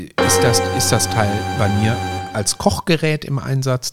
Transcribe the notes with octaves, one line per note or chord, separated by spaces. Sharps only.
F#2 C4 A#4 G5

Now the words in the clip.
ist, das, ist das Teil bei mir als Kochgerät im Einsatz.